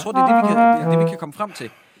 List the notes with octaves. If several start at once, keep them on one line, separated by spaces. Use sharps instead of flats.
C4
A#3
G#3
A#3
E3